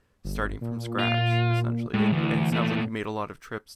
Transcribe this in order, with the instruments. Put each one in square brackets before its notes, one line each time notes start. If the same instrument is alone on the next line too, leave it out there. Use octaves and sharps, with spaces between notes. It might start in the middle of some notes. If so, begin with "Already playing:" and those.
[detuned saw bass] G1
A#2
[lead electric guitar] F4
[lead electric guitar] A2 [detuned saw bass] G#3
[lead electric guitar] D2 [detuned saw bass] E3
[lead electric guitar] A#2 A3